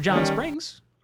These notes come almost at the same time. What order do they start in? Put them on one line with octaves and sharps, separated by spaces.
D#3 C#4 G3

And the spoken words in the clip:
John Springs